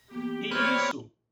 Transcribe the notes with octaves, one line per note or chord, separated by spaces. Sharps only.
E3 A#3 B3 G4
C4 G4 B4 C#5 D5 F6 G6 G#6